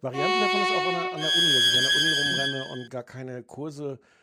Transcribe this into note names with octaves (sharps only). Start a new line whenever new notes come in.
F#4
G6 G#6